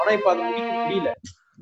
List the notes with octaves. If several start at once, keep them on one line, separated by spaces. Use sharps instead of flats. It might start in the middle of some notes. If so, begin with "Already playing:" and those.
Already playing: C5
A#3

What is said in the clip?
ஆனா இப்ப அது முடிக்க முடியல.